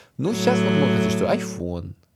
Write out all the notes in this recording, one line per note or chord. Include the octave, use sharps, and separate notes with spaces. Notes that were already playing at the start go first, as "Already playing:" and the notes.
A2 F#3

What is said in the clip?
ну, сейчас вот мы хотим, что iPhone,